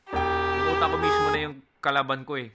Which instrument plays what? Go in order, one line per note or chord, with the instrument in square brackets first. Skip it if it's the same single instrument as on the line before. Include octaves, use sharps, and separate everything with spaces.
[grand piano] E1 G5 [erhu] G4
[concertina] G#4 G#5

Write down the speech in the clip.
Yung utak ko mismo na yung kalaban ko eh.